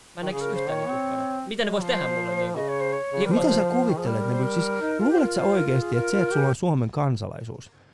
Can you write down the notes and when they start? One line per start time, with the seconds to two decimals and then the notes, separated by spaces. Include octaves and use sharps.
0.22 D#3
0.28 C#3 G#4
0.41 A#4
0.54 C5
0.68 D#3 C#5
0.87 C4
1.63 G#3
1.74 G3
1.81 F3 C5
2.56 C#3 D#5
2.68 C#5
2.80 C5
2.93 C#5
3.12 C#3
3.25 G3 A#4
3.31 F3 C5
3.90 D#3
3.95 F3 G#4
4.06 G3 A#4
4.18 A#4
4.31 C5
4.43 A#4
4.80 D#4
5.00 F4
5.10 G4
5.13 C5
5.18 F4 A#4
5.38 C5
5.56 A#4
5.68 A#4
5.81 G#4
5.93 F4 A#4
6.12 F4
6.31 G4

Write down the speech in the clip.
Mä en näkisi yhtään niitä uhkana. Miten ne vois tehdä mulle niinku, hiffaat Mitä sä- kuvittelet? Ne, siis, luulet sä oikeasti, että se, että sulla on Suomen kansalaisuus,